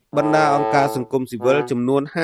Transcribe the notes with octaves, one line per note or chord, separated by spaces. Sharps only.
A2
B2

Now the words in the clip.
បណ្ដាអង្គការសង្គមស៊ីវិលចំនួន